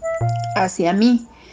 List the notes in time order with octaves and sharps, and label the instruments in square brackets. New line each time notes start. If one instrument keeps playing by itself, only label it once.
[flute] E5
[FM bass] A#2 [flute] F5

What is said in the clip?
hacia mí.